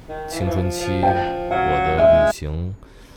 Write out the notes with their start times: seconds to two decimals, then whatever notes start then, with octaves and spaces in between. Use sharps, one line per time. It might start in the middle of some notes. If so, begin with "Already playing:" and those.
0.09 D#3
0.33 E3
0.40 F3
0.48 E3
0.56 F3
0.80 F3
1.03 F3 G5
1.51 F#3 F5
1.98 G#3 E5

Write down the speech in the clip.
青春期，我的旅行，